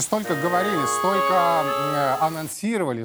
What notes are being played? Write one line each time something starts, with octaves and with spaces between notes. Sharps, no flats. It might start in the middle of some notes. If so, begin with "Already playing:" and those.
A#2 D#4
G#4
C#6
C#4
A4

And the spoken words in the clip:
столько говорили, столько э, анонсировали,